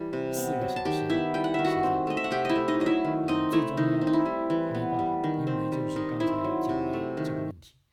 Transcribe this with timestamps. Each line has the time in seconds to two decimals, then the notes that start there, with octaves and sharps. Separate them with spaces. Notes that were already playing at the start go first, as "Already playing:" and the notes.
Already playing: E3 G3
0.13 C3
0.37 B3
0.61 F#3
0.76 A5
0.85 D#3 G4 G5
1.10 B3 E4 E5
1.34 G3 G5
1.44 F#5
1.54 D#3 E5
1.64 F#4 F#5
1.83 C4
2.07 A3 D#5
2.17 E5
2.24 F#5
2.31 C3 G4 G5
2.45 E4 D#5 E5
2.55 A3
2.68 D#4 D#5
2.80 F#3 D#5
2.86 E4 E5
3.04 D#3
3.28 C4 D#4 D#5
3.53 A3 E4
3.77 D#3 D#4
4.01 C4
4.07 D#4
4.13 E4
4.25 G3
4.50 E3
4.75 B3
4.99 G3
5.24 D#3
5.47 C4
5.72 G3
5.96 D#3 D#4
6.20 C4 E4
6.44 F#3
6.69 C3
6.93 A3
7.17 D#3